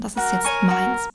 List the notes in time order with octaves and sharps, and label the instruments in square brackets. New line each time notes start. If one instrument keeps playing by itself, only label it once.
[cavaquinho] F#4 [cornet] A#4
[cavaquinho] C#5 G#5 C#6
F#4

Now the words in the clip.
Das ist jetzt meins.